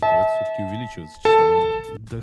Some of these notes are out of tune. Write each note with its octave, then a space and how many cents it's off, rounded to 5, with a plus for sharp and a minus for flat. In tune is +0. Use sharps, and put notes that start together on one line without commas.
E5 -35 A5 -25
A4 +10 A5 +0